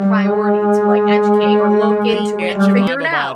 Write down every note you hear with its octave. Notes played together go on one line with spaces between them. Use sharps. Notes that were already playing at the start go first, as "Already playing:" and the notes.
Already playing: G3
G#3
G3